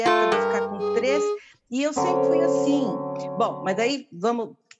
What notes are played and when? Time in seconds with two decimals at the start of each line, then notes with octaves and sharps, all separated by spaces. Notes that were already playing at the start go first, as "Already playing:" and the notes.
0.06 A3 F4
0.32 G2 A#4
0.78 G#4
1.05 G#4
1.96 D3 F#3 C4 C#4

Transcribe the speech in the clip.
época de eu ficar com três, e eu sempre fui assim. Bom, mas aí vamos